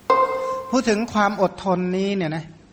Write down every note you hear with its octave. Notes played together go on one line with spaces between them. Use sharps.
C5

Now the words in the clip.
พูดถึงความอดทนนี้เนี่ยนะ